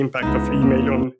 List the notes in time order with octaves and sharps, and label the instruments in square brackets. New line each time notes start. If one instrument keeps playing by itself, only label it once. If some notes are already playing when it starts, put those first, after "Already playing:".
[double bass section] C#2 G#3 B3 [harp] D#4 E4
[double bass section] E2 [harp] A#3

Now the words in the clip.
impact of email on